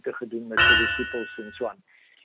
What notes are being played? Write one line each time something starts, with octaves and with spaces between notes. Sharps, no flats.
F#6 A6 A#6 E7 F7 G7